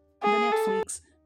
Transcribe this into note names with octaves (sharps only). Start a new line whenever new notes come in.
G#4
A4